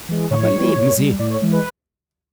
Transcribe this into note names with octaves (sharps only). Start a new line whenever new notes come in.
E3 G#3
A2 C#5
E3 G3
A#2
G3
A2 D5
C#5
E3 G#3
B4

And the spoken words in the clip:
Aber leben Sie.